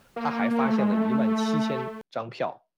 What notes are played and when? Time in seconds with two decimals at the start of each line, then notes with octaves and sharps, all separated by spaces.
0.16 A#3
0.51 A#3
0.64 A3
0.79 G#3
0.92 A3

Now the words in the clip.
他还发现了一万七千张票，